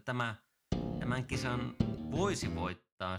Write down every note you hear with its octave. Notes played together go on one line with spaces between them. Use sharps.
D1 A#1
D2 C3
D1 A2 G3
D#2
D1 A2
E2 G2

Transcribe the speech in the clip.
tämä, tämän kisan voisi voittaa